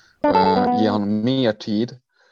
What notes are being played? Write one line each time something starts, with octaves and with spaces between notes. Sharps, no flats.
D4
A4
A4
B3
B3